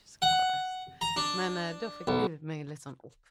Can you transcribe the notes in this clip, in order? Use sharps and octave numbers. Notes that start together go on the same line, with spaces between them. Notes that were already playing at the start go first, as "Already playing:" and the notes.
F#5
A#5
D4
B1